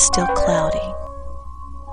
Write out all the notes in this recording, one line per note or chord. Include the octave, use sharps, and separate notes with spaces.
F#5
G5
B4
D5
D#5